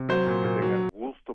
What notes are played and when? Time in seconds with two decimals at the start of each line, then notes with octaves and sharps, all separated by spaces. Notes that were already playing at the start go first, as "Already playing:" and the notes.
Already playing: C3
0.09 F#3 C5
0.27 A#2
0.44 A#2
0.62 F#3